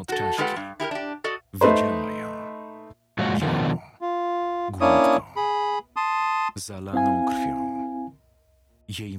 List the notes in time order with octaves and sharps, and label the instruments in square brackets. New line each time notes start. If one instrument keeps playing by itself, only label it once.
[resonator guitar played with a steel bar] F#4 A4
G#3 F4 G4 A4 B4 F#5
G2
E4 G4 G#4 A#4
D4 G4
F#4 A4 D5 D#5
[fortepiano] A3 D#4 B4 C5
[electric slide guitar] A#2 F3 F#3 G#3 F4 F#4
B2 D3 D#3 F3
[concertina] F4
A#3 C#4 D4 E4 C#5 D#6
G#4 B5
A5 C6 D#6
[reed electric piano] C4 E4 F5 G#5